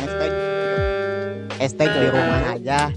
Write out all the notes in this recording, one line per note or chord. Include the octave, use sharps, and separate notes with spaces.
G3
G#3
E3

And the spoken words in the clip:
Hashtag di- hashtag di kan, rumah lu- aja